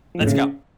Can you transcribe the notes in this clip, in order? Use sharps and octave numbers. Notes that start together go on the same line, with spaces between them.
F3
A2
C#3